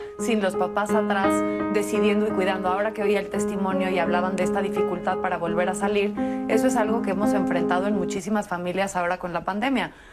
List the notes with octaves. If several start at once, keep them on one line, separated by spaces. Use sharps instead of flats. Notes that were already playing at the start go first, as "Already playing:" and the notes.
Already playing: G#4
G#3
G#4
G#3
D#4
D#4
G#3
D#4
G#4
G#4
G#3
C#4
G#3
G#3
G#4
G#4
G#3
G#3
C4
C4
G#3
C4
G#3
G#3